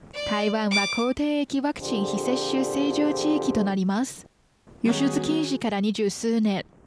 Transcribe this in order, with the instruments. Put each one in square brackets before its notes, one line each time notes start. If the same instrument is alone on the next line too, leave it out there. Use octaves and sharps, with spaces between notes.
[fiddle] D5
D6
[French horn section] F2 A#2 D3 G4 G#4 C5
[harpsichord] F#2 D#3 C#4 [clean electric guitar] G3 G#3 B3 [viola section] F#4 G#4